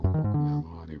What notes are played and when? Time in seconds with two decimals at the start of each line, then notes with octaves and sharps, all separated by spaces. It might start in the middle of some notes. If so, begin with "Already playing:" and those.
0.04 F#2
0.14 D#3
0.24 G#2
0.34 D3